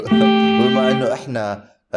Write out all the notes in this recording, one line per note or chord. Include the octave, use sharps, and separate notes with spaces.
A3 G4